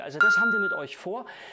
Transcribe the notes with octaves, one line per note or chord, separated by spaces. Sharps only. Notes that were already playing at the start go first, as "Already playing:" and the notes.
F6